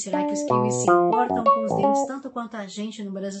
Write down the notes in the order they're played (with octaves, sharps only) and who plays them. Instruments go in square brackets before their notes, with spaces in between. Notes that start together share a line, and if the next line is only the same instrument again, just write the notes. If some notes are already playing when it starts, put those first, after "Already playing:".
[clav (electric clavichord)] D4
B2
F3
A4
F#2
C#5
A1
C#4